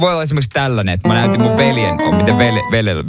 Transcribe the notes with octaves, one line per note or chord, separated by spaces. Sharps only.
F3
G3
A3
A#3
D4
D#4
G#3
B3
B5